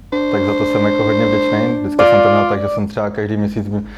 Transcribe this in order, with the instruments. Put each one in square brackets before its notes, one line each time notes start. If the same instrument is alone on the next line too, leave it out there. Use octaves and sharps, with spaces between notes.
[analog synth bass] D4 [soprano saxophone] C5
[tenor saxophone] F4 [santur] D5